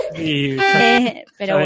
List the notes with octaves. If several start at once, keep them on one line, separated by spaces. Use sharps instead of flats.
G4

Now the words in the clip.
Y ya, Eh, ya pero bueno.